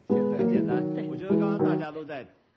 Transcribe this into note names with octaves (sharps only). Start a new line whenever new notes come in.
G#3 B3
F#3 A#3
E3 G#3
D#3 F#3
E3 G#3
D#3 F#3